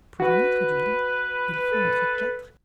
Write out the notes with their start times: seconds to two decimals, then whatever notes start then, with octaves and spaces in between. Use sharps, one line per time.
0.20 F#4 B4
1.72 A4